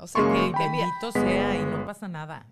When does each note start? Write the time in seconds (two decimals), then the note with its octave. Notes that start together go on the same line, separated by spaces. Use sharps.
0.15 F#2 C#3 G#3 A#3 C6 C#6
0.54 G5 B5
1.15 G1 G#3 B3 B6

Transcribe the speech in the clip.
O sea, que, y que mira, bendito sea y no pasa nada.